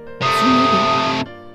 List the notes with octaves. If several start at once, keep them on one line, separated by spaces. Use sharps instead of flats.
C3 A3 D#6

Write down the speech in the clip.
齐眉刘海儿，